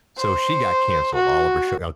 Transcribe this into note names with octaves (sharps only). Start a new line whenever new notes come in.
C5
F#4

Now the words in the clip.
So she got canceled. All of her show,